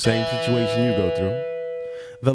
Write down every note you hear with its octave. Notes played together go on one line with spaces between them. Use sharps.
B4 E5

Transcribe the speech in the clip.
same situation you go through. The